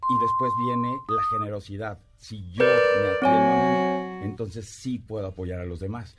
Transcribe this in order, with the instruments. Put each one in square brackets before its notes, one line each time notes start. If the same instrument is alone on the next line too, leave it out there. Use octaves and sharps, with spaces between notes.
[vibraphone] C6
D#6
[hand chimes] A#4 B4 G6 [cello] D5
[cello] F#3 F#4 [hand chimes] C4 C#5 G#5